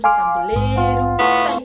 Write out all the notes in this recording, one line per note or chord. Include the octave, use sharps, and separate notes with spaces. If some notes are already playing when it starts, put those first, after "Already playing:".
F5 G#5 C6 D6 F6
A#1 G#2
B3 F4
A2 B3 A4 C#6